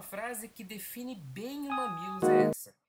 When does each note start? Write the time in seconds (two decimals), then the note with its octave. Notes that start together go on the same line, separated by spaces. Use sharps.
1.70 G#5 D#6
2.22 D#3 G#3 A#3 F#4